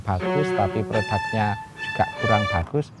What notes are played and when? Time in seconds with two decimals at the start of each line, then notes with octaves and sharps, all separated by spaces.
0.20 F#3
0.93 A5
1.78 A5
2.19 D5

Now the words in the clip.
bagus tapi produknya juga kurang bagus